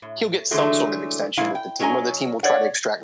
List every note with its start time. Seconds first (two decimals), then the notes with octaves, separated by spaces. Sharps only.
0.02 A2
0.51 D3 E3 F#3 G#3 A3
1.37 A#2 F3 E4 F5
1.55 G5
1.79 F#3 C#4 D4 D#5 G#5 A#5
2.43 C#5 D5 F#5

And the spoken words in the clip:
he'll get some sort of extension with the team or the team will try to extract